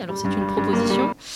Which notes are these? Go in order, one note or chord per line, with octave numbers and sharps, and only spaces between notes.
G3
G2
G3
G2
G2 A#3
G3